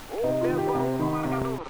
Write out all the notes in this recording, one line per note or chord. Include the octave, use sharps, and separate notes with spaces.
C3 D#4
F4
D#3
G4
C3
D#3
C3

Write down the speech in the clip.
Um tempo a um no marcador.